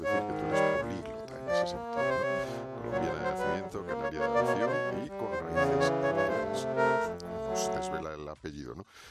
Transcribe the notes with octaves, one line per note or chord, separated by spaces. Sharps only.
G#2 C#5
D#3
G3 C#5
A#2
A3
C3
F3 D5
A#3
C3 C#5
C5
C3 C#5
A#2
A#2
F#3 C#5
C5
F#3
C5
G3 B4
F2
A#3 C5
C#5
A#3
C#5
B2 D5
C#5
B2 D5
C5
C#5
G3
G3
E2 C5
C#3 C#5
E3 C#5
G2 C#5
C#5
A3 C5
C3
A3 A#4
F2
A3
F#3